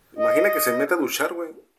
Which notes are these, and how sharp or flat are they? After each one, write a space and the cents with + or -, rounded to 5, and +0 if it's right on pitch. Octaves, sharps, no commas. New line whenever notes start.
D#5 -5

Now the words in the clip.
Imagina que se mete a duchar, güey.